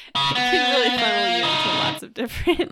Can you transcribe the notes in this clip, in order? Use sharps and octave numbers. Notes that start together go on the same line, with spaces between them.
C#3
B3
A#3
C#3 D#4